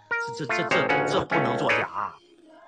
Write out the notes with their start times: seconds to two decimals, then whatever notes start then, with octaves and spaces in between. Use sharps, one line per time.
0.11 A#4
0.49 A3 F4
0.71 A1 C3 G#3 C5 C#5
0.89 A1 D2 C#3 C#4 F#5
1.31 C#2 A3 C#4
1.69 D#4 G#4 A4 B4 C#5 D5